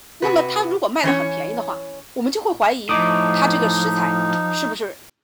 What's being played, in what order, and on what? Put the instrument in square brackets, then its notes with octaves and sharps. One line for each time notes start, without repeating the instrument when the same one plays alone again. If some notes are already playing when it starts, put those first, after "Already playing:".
[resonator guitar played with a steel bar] C3 F#4 B4
E3 C#4 C#5
[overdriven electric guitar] A2 [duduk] F3 [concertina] D#4 [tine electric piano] D#5 D6 D#6